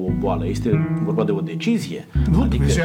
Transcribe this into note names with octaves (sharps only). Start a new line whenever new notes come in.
G#1 B3
D#3 E3
C#2 B3